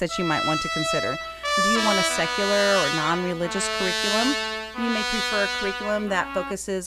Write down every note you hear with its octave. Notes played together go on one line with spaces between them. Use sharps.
E5
D5
E4
B3
A3
B3
C#4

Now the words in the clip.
that you might want to consider. Do you want a secular or non religious curriculum? You may prefer a curriculum that focuses